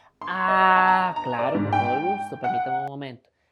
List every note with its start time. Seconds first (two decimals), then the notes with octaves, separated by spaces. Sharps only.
0.21 C6
0.48 D#5
0.76 A5
0.88 A#5
1.16 A#5
1.39 D5
1.55 G#2
1.73 G5
2.44 F#5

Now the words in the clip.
Ah, claro, con todo el gusto, permítame un momento.